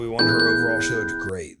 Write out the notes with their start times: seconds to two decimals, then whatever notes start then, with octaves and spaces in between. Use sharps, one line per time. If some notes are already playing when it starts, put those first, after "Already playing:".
0.19 A2 E3 G#3 B3 G6
0.29 F#6
0.40 G6